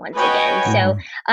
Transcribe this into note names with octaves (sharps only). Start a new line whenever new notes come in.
F#4 B4 C#5 D#5 G5 G#5